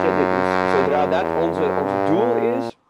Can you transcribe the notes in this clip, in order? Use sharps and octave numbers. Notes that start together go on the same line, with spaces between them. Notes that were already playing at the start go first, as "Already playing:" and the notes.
Already playing: F#2
F#2
E2
F#2
G2
A#2